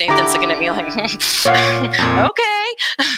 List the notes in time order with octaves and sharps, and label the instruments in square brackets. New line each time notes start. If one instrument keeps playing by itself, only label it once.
[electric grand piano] D3 E4 G4 [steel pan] A#5 D6
[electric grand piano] A#2 [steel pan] C#5 F5 F#5
[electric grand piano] F2 A#2